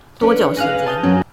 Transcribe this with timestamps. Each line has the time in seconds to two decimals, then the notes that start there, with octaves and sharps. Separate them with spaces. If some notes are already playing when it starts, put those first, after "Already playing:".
0.21 C#4 D4 B4
0.57 G#4 B4 F5 F6 F#6 A#6
0.86 A5 D#6 G6
1.03 F#2 F#3 C#4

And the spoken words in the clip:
多久时间？